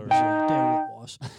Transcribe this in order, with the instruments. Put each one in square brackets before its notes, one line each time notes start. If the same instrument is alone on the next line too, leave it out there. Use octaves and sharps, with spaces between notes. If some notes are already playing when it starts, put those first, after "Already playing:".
[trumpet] D#4 [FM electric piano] G5